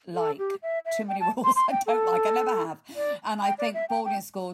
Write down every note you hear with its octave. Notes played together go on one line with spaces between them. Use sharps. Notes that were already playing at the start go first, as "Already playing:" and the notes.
A4
G4
E5
E5
G5
A5
C6
C6
G5
A4
D5
G5
D5
E5
G5
G5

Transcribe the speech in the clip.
like too many rules. I don't like. I never have. And I think boarding school